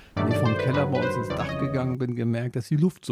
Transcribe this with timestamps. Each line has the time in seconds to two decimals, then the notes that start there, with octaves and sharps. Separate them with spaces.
0.16 G2 D#3 F#3 A3 D5
0.31 D5
0.45 C5
0.59 B4
0.73 G2 D#3 F#3 B4
0.95 B4
1.02 C5
1.30 G1 F2 C#3 E3 D5
1.40 C#5
1.49 D#5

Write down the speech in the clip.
wenn ich vom Keller bei uns ins Dach gegangen bin, gemerkt, dass die Luft so